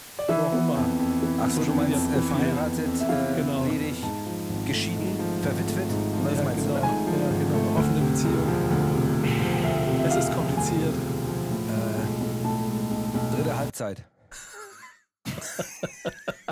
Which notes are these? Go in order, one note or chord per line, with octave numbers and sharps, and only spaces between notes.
D5
E3 E5
B3
F2
F2
E3
B3
F2
F2
E3
B3
F2
F2
E5
E3 F5
B3
F2
F2
G#2 A5
F3
G#1
A3
G#2
F3
G#1
A3
G#2
F3
G#1
A3
G#2 G#5
F3
G#1
A3
D2
C3
E1
F3
D2
C3
E1
F3
D2 E5
C3
E5
E1 F5
F3
D2 G#5
C3
E1
F3
A2
G#3
B1
B1
A2 A5
G#3
B1
B1
A2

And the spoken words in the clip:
wo auch immer. Ach so, du meinst äh, verheiratet, äh, genau. ledig, geschieden, verwitwet? Was ja, meinst genau. du, ne? Ja, genau. Offene Beziehung. es ist kompliziert. Äh, dritte Halbzeit.